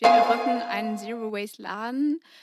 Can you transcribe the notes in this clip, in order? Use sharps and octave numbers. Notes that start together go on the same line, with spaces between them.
B3 F5 G#5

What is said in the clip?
Wir eröffnen einen Zero-Waste-Laden,